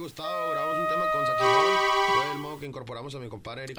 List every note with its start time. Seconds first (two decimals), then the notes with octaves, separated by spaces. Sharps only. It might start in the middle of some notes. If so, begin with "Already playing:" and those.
0.25 D#5
1.39 G4 B5 C#6